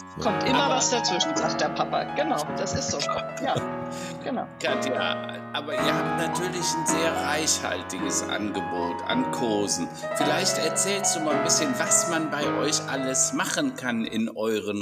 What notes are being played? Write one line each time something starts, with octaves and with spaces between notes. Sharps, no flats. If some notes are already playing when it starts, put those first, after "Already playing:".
Already playing: F#2
G#2 D#3 F#3 G#5
A#5
B5
A#5
G#5
F#5
E5
D#2 C#3 E3
F#5
G#5
F#5
D#2 C#3 F#3
E5
E5
E2 B2 F#3
A#2 G#3 D#5
D#5
D#5
E2 D#3 G#3 E5
G#5
B5
A#5
F#2 E3 G#3 E5
F#5
F#2 E3 G#3
G#5
A#5
B5
E2 D#3 F#3 A#5
G#5
G#5
D#5
E5
C#2 C#3 F#3 F#5
E5
E5
F#5
F#5
C#2 B2 G#3 E5
D#5
E5
G#2 D#3 G#3
E5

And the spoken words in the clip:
Ne? Kommt immer aber, was dazwischen, sagt der Papa. Genau, das ist so. Ja, genau. Katja, aber ihr habt natürlich ein sehr reichhaltiges Angebot an Kursen. Vielleicht erzählst du mal ein bisschen, was man bei euch alles machen kann in euren